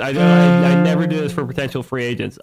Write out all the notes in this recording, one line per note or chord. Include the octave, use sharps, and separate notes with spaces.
F3